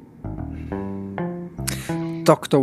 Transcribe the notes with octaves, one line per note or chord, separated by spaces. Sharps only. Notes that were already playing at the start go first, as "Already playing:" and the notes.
G#1
D#1
G2
F3
C2
E3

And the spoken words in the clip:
Dr.